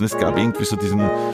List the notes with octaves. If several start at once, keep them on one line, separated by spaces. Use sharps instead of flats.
A#2 G#3 C#5
A#4
G#4
G#4
A#2 G#3 D#5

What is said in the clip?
Und es gab irgendwie so diesen,